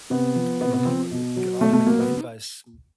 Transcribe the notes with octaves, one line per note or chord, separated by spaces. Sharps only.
C3 B3
F3
C3 B3
B3
F3 C4
B2
F#3
B2 A3
A3
F#3 A#3
B3